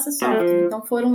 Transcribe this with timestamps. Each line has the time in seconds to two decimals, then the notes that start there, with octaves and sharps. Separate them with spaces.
0.22 B2
0.31 A3
0.40 F3